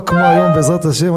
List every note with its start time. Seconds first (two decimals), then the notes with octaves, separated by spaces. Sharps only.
0.10 C5
0.16 F5
0.22 G5
0.29 G#5
0.35 D#5